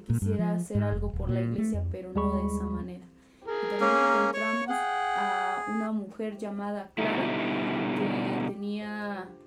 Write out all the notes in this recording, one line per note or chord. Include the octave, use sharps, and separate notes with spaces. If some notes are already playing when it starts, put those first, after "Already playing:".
A#2
G2
F3
G#2
F1
D1
A#2
A3
F2
D#2 G3 G#3 G#4 B5 C#6
G#4 A#4
A#3 C#4
C#5 C#6
G#4 F#5 G5
B2 D3 G3 D#4 E4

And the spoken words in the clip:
quisiera hacer algo por la iglesia, pero no de esa manera. Y también encontramos a una mujer llamada Clara, que tenía